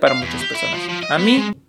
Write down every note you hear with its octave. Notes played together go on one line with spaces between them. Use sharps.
F5
E2
G4
E4
F3
F3
D#5
B3
G#3